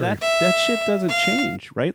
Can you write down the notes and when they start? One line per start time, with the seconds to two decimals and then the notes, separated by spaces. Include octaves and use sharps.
0.22 E5
1.09 F5